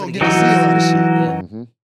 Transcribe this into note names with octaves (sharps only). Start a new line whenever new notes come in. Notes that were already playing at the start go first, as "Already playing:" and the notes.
E3 F#3 D#4 F#4